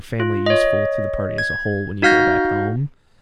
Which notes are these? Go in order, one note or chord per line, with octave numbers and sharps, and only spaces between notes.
F4
C#5 D#5
G#6
D#4 F#4 F5 F6 G6 A#6